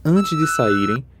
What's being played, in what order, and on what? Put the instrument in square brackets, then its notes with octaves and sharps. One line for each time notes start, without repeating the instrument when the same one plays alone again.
[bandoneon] E6
[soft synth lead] F#6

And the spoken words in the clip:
antes de saírem,